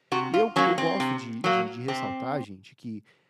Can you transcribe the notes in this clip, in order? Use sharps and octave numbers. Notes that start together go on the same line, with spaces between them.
C3 F#4
F4
F#3 A#3 C#4
C4
C3
F#3 A#3
C3 C4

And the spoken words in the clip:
E eu, eu gosto de, de, de ressaltar, gente, que